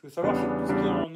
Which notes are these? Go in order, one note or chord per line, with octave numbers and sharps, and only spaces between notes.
E2 C#3 G3 B3 D4
E2 C#3 G3 B3 D4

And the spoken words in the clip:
qu'il faut savoir, c'est que tout ce qui est en